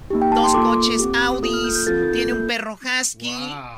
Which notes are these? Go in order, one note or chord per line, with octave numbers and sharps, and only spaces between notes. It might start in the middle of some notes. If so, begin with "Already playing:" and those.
A#3 D#4 G4
G5
A5
C6
A#3 F4 A4 D6
C4 G4
A#3 F4 A4 D#6
F6
G6
G6
C4 F4 A4 A6
G6
A#3 F4 A4 G6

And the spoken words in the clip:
dos coches Audis, tiene un perro husky.